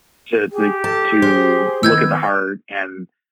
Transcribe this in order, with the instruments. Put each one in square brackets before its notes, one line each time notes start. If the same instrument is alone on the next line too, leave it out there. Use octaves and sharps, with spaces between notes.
[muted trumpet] G4 [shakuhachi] G#4
[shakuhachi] A4 [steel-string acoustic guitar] A5
[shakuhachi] G#4 [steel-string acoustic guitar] C5
[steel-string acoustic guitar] D#3 [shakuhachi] B3 [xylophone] E6 G6 G#6